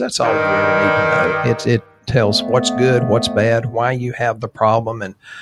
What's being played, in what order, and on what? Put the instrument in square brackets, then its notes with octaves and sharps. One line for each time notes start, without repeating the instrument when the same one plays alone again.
[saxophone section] G2 D#3
[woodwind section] F2 A3 B3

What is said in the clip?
That's all you ever need to know. It's, it tells what's good, what's bad, why you have the problem, and